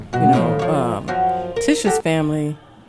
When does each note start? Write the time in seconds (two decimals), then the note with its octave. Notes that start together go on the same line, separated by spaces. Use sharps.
0.13 B2 F#4
0.33 A2 F3
0.59 F3 C#5
1.08 F#2 F3 F#4
1.56 A#4
1.85 F#4 G4 A4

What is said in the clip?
You know, um, Tisha's family